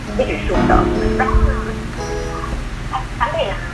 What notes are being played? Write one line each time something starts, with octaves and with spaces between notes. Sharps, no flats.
G#2
G#2 B2 F3 D#6
A3
E3 G#4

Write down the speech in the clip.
一举数得。然后呢，产品啊，